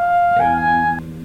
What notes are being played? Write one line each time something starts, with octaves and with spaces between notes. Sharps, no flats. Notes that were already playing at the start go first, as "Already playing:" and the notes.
Already playing: F5
G#5